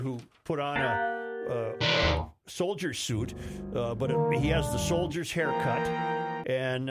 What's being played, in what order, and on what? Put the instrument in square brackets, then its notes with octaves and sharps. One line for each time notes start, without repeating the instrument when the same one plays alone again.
[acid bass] A#3 [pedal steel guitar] G4 F#5 A5
[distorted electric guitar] E3 D4
[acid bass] D#2
[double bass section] G1 D2
[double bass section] D3 D#3 [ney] A#3
[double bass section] C2 D3 G#3 [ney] D4
[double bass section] G1 D#2 G3
[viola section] E3 F3 A#3 G5 A#5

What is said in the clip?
who put on a, a, a soldier suit, uh, but it, he has the soldier's haircut, and